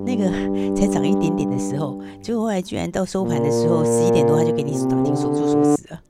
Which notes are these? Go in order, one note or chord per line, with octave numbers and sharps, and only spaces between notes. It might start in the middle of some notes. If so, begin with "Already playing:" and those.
Already playing: G2
A#2
C3
D3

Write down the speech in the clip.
那个才涨一点点的时候，结果后来居然到收盘的时候十一点多，他就给你涨停锁住锁死了。